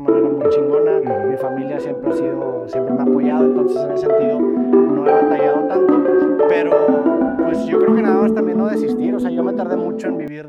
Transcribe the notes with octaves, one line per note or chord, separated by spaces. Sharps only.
E4 A4
D4
A4 D5
D4
A4 D5
G4
C5 G5
G4
C5 G5
C4
E4 B4
C4
E4 B4
E4
G4 B4 E5
E4
G4 B4 E5
B3
D4 G4 C5
B3
D4 G4 C5
F#4
A4 E5
F#4
A4 E5
B3
E4 G4
B3
E4 G4
D4
A4 C5 G5
D4
A4 C5 G5
D4
F#4 C5
D4
F#4 C5
D4
A4 D5 A5
D4
A4 D5 A5
C4
E4 B4 E5
C4
E4 B4 E5
A3
D4 F#4 A4
A3
D4 F#4 A4
A3
D4 A4
A3
D4 A4
B3
E4 G4 B4
B3
E4 G4 B4
A3
C4 E4 A4 D5
A3
C4 E4 A4 D5